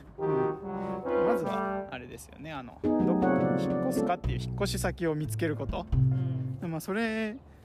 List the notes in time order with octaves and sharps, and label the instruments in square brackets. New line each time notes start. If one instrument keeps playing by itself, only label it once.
[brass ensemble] D#3 F3 C4 F#4 G4
C#2 F#3 G3
C4 C#4 D#4 F4 B4
G3 A3
[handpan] B3 D#4 G#4
F#3 A3 D#4 G4
C4 F4 A4 C#5 D5 F#5
C#3 F3 F4 D5
C4 D5
G#3 B3 C#4 F4 A4
[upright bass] B1
A2
A3
A2 C3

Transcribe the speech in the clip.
まあ、まずはあれですよねあのどこに引っ越すかっていう引っ越し先を見つけること。うん。でまあそれ